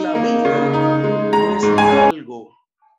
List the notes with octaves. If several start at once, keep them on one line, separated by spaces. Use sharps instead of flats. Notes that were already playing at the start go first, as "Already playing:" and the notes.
Already playing: D#4
A#3
C#3
D#4
G#3
G#3 A#5
G#2
G#5
C#4